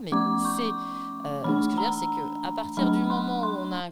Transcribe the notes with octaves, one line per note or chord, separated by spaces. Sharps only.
F3 A3 C#4 D6
C#6
E3 A3 D4 B5
A#5
F#3 A3 D4 B5
C6
C6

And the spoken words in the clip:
Mais c'est. Euh, ce que je veux dire, c'est qu'à partir du moment où on a un